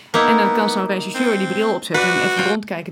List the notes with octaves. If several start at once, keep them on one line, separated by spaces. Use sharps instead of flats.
A#3 B3 D#4 E4
C4
F#4 B4 D5
F4 G5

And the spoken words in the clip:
En dan kan zo'n rechercheur die bril opzetten en even rondkijken.